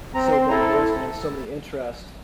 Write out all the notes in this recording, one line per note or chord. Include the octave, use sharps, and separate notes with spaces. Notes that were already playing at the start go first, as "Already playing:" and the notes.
C4 A#5
C6
E4 A4 A#5
A5